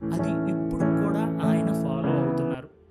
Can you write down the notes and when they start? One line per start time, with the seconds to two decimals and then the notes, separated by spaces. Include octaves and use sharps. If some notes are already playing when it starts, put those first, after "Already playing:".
Already playing: A2 E3 A3 C#4
0.19 A2 E3 A3 C#4
0.80 A2 E3 A3 C#4
1.42 A2 E3 A3 C#4
2.04 C#3 E3 B3